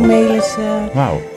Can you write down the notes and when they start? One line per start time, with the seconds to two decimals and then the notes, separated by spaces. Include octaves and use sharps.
0.04 F4
0.12 D5
0.21 C#5
0.30 G5
0.39 D5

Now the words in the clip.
Melissen, Wauw.